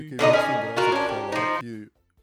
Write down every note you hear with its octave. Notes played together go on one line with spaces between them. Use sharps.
B2 D3 D#4 D#5
C#4 G#5
F4 F#4 A#4
C#4 D4
G4
F3 D#4